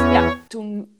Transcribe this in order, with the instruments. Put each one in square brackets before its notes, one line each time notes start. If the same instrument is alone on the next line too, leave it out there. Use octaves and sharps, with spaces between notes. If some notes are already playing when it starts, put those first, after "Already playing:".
Already playing: [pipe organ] E2 E3 C#4 C#5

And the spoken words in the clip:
Ja, toen.